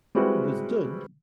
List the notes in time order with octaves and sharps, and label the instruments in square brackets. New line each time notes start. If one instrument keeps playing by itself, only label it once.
[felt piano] G3 G#3 C4 E4 F#4 B4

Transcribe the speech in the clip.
was done.